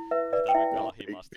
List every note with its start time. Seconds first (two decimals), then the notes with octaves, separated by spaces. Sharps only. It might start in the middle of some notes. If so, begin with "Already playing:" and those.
Already playing: E4
0.11 B4 E5
0.33 B4 D5
0.49 G5
0.55 E4 E5